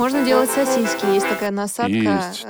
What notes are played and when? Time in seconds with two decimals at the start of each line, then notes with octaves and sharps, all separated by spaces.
0.11 C3 E3
0.29 E2 A3
0.47 C3 E3
0.65 E2 C4
0.83 C3 E3
1.00 E2 G4
1.19 C3 E3